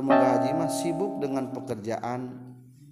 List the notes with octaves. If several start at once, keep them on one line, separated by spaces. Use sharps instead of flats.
C#4 D#5 E5 G5 A5